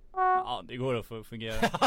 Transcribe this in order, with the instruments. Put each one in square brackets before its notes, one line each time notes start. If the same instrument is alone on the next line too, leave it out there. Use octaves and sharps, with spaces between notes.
[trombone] F#4